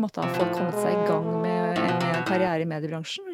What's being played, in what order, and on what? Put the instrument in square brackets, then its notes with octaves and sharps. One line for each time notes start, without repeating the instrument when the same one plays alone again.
[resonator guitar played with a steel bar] C3 [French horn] F3
[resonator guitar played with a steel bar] B2
A2
B2
[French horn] G#3
A3
[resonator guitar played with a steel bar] A2 [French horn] F3
[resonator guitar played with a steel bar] B2
C3
B2
A2